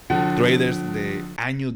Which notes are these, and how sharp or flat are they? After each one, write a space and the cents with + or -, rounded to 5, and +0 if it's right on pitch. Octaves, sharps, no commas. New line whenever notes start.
D3 -10 F3 +30 F#5 +35